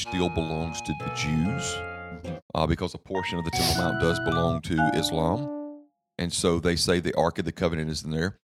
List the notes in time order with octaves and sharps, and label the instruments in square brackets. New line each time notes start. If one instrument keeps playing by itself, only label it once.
[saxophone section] A#2 [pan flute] G#5
[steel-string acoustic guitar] B2 B4 [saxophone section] A#3 A4
[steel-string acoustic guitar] F2 [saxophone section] C#4 D#5 F5
[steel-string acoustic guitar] D#2 E3 C4
[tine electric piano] A#5 A#6
[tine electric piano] B2 [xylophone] F#5
[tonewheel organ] E4 [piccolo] F#6
[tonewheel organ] B2 [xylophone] E5 D6
[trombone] D4 [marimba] F5 G#5 F#6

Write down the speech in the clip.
still belongs to the Jews Mhm. uh, because a portion of the Temple Mount does belong to Islam. And so they say the Ark of the Covenant is in there.